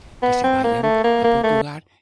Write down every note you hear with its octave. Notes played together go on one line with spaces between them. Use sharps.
B3
C4
A#3
A3
A#3
A#3
A3